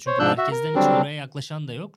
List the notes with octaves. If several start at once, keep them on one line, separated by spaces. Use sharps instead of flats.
C5 C#5
G#2 F3 D4 E6 F#6 G6
F#4 E5
A#4
D3 F#3 G3 C4 D4